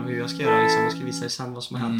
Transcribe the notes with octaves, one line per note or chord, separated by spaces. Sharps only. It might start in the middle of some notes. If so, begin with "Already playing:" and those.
Already playing: E3 C#4
E4 A4